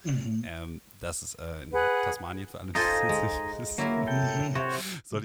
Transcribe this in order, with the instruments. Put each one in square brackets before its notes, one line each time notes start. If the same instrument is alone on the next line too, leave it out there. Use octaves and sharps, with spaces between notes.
[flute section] G#4 B4 F#5
[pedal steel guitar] D#4 D#5 G#5 [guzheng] F4 A4 C5
[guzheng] G#3
[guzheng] F#3 E4 A#4 [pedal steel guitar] A#3
[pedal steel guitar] A4 G5
[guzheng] C3 [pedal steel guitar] F#4 C5 C#5